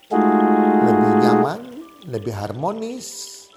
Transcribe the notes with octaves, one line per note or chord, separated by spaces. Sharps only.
G#3 A3 D#4 F4 F#4 G#4